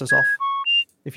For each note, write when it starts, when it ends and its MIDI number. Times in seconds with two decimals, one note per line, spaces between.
0.10 0.35 92
0.40 0.65 85
0.66 0.80 101